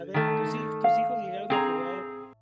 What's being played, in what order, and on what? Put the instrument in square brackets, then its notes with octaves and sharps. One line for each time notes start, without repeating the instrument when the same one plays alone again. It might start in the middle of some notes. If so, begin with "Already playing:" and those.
[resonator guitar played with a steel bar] D#3 A3
[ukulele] F5
[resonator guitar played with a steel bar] C4 G#4 A#5